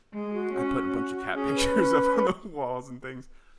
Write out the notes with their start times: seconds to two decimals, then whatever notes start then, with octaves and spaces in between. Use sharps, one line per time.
0.13 G#3 G#4
0.33 F#4
0.54 C#4 F#4
1.34 C#4 G#4
1.55 B4
1.76 C#4